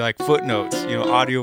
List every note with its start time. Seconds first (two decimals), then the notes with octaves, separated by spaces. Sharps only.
0.20 F#4
0.51 E4
0.72 F3 D4 F4 C6
1.03 E4 F5